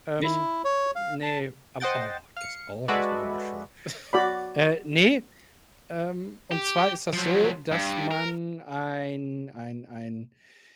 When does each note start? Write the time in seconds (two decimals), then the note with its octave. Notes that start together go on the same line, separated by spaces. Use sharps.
0.23 E4
0.65 C#5
0.96 F5
1.23 A5
1.80 C5 D#5 F#5 G5 A6
2.37 F5 C#7
2.88 G#3 F#4 A4 B4 D5 E5
4.13 F#4 D5 B5
6.51 G4
7.13 F3 F#3
7.71 G2
8.11 A#4